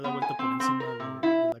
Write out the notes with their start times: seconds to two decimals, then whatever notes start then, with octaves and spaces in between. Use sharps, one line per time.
0.04 B3
0.22 G#5
0.39 C4
0.60 C4
0.80 A#4
1.00 C3
1.23 E4